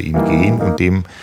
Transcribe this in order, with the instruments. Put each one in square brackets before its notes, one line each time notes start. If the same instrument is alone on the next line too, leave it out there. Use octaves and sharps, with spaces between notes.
[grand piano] E3 G3 A#3 D#4
A#3 D#4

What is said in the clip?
ihn gehen und dem,